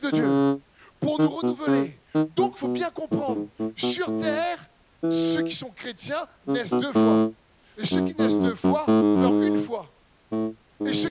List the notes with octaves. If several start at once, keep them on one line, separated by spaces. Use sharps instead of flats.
D#3
C#3
D#3
B2
C#3
D#3
B2
B2
A2
A2
G#2
A2
B2
A2
E3
C#3
B2
A2
F#2
A2
G#2
F#2
F#2
A2
G#2
F#2
G#2
A2
G#2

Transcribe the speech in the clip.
de Dieu pour nous renouveler. Donc, il faut bien comprendre, sur terre, ceux qui sont chrétiens naissent deux fois. Et ceux qui naissent deux fois meurent une fois. Et ceux